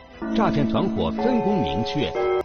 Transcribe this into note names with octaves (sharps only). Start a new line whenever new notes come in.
A3 C#4 E4
G#4 C#5 F#5 A5
F#4 A#4 D5 G5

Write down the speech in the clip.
诈骗团伙分工明确，